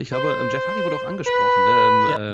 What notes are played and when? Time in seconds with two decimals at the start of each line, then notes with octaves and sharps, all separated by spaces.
0.13 C5
1.26 B4